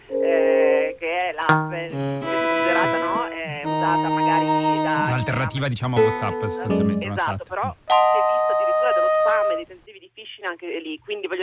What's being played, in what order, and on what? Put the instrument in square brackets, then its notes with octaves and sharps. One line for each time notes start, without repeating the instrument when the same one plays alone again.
[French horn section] C#4 G#4 A#4 C5
[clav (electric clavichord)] D#3
[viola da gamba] C#3
E4 B4
[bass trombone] D#3 [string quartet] D#4 [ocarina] A#5
[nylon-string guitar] B3 A4
[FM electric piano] F#2 G#3 D5
[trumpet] D#5 [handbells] F#5 A5 C6